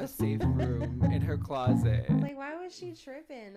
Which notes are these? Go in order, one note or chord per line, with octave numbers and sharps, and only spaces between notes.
A2
E2 C3
F2 A2 E3 C#4
A#2 F3 A#3 C#4
E2 A#2
D#3 G#3 B3 C4